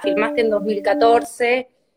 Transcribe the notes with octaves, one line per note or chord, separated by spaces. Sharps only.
D4 D5
D4 D5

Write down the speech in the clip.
filmaste en 2014,